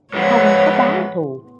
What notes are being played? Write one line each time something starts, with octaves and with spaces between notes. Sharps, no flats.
G#2 F3 B4 C#5 F#5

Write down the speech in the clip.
không có báo thù